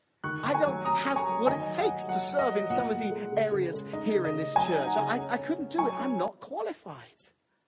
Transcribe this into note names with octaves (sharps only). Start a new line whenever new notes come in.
D#3 C#6 F#6
D#3
G#5 C#6
F#3
C#4 A#5 D#6
C#4
G#5 C#6
F#3
D#3 D#5 G#5
F#3
F#5
F#3
F#3 F#5
F#3
D#5
F#3
A#2 F#5
A#2
G#3
C#3
C#3
G#3
D#4 D#5
C#3
D#5
C#3
F#3 D#5 G#5
D#4
F#5 A#5
C#3
C#4
C#4
C#4
F#3 G#5 C#6
C#4